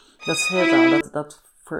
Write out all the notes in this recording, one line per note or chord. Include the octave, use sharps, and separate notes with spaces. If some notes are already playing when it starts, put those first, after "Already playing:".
D#6
E4